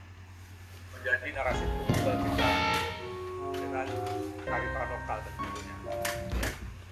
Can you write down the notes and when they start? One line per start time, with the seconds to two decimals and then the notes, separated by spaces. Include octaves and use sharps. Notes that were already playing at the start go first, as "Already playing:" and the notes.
1.51 E1 E2 F3 G#4
1.89 G#2 C#4 D4 F4 D#5 F5
2.39 F2 A#4 G#5 A5
2.99 F#4
3.38 C#3
3.84 G#2 G4
4.47 C2 C3 C5 A#5 G6 A#6
5.39 G2 C#6
5.84 F4 D5 F5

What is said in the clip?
menjadi narasi tunggal kita dengan karifan lokal tentunya. Ya.